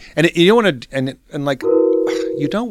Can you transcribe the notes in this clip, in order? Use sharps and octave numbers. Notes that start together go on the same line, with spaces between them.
E4 F#4 A#4 B4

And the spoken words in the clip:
and it, you don't want to and it- and like you don't